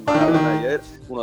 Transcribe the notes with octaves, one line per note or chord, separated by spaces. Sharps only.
D4
D#3
D#4
E3
D#3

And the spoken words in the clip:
Maradona ayer, uno